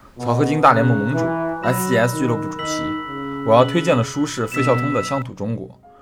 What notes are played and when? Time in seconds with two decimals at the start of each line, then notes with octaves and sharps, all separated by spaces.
0.18 B2
0.65 C#3 A#5 C#6 F#6
1.14 E3
1.63 F#3 B5 E6 A#6 E7
2.11 D#3
2.59 D#3 E6 B6 F#7
3.07 C#3
3.56 F#6 B6 F#7
4.52 B2 E6 B6 E7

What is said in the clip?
草合金大联盟盟主，SGS 俱乐部主席。我要推荐的书是费孝通的《乡土中国》。